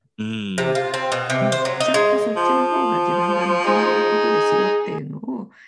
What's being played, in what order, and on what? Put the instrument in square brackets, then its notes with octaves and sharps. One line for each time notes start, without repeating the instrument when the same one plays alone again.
[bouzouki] C3
F4
C4
B2
C3
C5
F#3
D#4
G#3
[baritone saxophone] F3
[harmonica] D#4 G#4